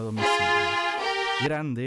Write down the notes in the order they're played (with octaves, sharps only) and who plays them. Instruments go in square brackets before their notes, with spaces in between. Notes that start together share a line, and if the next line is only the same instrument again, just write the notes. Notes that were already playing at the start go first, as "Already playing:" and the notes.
[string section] F4 G#4
G4 A#4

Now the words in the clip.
domicilio. Grande